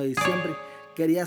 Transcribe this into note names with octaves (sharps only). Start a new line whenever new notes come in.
G#4 C#5 D5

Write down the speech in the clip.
de diciembre. Quería